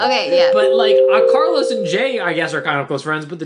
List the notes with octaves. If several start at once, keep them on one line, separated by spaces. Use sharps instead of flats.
C5 G#5
C5
G4
C5
A#4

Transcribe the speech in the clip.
Okay, yeah. But like uh, Carlos and Jay, I guess are kind of close friends, but the